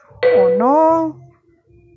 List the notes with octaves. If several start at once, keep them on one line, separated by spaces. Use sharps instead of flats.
B4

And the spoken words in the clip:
o no.